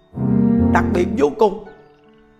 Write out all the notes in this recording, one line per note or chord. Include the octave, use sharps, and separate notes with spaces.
E2 C3 G3 A#3
F2 C3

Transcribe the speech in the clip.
Đặc biệt vô cùng.